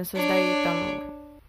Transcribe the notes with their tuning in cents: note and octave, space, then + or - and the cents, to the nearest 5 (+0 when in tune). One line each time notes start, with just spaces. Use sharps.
D4 +0 C#5 +0